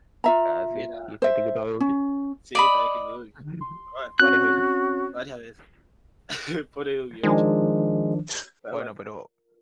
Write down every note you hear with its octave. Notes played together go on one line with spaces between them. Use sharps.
F4 E5 A#5
C5 E5
C#4
D5 D#5 B5
C6
C4 C#4 F#4 C#5 F#6
D#3 F3 G#3 D4